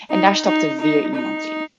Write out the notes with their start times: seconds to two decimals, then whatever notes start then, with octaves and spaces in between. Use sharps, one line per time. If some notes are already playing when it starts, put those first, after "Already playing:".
0.10 D#4
0.46 D#4
0.80 D#4
1.15 D#4